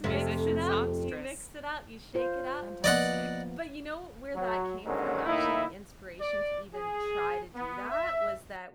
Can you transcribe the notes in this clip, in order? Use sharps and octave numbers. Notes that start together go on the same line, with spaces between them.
F2 C3 A3
F4 C5
F3 A#3 B3 D5 D#5 F#5
F#3
D#2 G#2 D3 D#3 F#3 C#4
A2 D#3 A#3 D#4 E4
D5
G#4
B3
E5